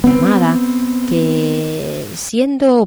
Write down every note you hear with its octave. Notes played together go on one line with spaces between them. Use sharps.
B3 C4